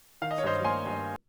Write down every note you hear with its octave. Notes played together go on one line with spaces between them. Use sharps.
D#3 F5
D#5
C#5
G2 C5 D#5
A#3 G#5 C6
G2